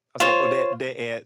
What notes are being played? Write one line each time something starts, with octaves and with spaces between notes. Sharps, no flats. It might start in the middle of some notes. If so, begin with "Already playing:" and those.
F4 C5 C#5